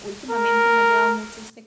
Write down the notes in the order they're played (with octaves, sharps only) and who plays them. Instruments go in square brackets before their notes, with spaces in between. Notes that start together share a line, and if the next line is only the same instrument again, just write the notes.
[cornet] A#4